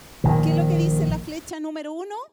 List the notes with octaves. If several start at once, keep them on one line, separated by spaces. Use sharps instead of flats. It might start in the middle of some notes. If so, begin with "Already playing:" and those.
A#1 A#2 D#3